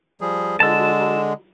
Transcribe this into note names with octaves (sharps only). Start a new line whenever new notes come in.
F3 G3 G#4
D3 G#3 A5 E6